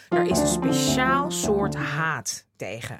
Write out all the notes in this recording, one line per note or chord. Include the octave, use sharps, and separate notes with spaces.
F3 F4
D2
D4
F3
C4
D3
D2
F3
F3
D2
D3
D3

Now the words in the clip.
Daar is een speciaal soort haat tegen.